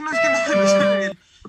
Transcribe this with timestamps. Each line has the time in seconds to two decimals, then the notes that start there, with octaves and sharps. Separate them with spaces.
0.14 E5
0.50 G3 D5